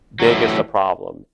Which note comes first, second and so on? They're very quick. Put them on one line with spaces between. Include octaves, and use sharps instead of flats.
F#3 A2 E3